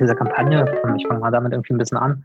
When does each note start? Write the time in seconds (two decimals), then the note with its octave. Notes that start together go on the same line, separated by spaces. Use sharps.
0.10 G4
0.26 A4 F#5
0.36 F5
0.41 F4
0.47 C#5
0.57 A4 D#5
0.67 D5
0.73 F#4 D#5
0.89 C#4
1.05 A4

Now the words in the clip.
dieser Kampagne. Ähm, ich fange mal damit irgendwie ein bisschen an.